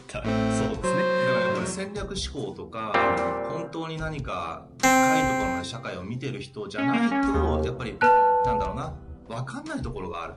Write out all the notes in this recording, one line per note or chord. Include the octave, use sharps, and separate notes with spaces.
A2 A3 C4
F#3 C5
A#2 G3 C4
C4
C#4
A#3
C#4
D#2
B4 A5 F#6